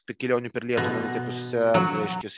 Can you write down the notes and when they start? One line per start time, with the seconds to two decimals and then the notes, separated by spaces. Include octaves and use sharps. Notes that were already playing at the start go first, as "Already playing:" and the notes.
0.77 B2
1.74 F#3